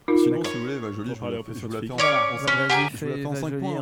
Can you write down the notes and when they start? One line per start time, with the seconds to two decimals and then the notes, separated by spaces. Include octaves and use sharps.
0.08 D#4 F4 A#4
0.44 C#5
1.98 C#4 C#5 D5 D6
2.48 C#4
2.70 G4 G#4 F#5 G#5 A#5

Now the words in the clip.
Sinon, D'accord. si vous voulez, Eva Jolie, Pour je vous parler la un peu fais- je vous la fais en, Voilà. en Vas-y, fais en Eva cinq Jolie points.